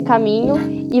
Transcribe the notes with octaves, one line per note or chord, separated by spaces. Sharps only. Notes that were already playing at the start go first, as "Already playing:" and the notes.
Already playing: C#3 E3 G#3 B3
F#2 C#3 G#3 D#4